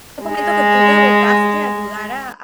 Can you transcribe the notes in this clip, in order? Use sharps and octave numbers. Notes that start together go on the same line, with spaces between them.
G#3